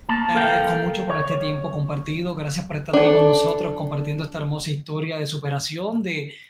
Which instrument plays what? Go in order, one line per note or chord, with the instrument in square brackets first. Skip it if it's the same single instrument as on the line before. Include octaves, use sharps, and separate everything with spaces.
[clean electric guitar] A#3 A5
A4 A#4 F5 G5
C#5
[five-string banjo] D4 A4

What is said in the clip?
te agradezco mucho por este tiempo compartido. Gracias por estar aquí con nosotros compartiendo esta hermosa historia de superación, de